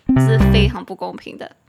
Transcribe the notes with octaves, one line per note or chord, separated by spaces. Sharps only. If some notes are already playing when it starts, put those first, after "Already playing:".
C4
C3
C2 G3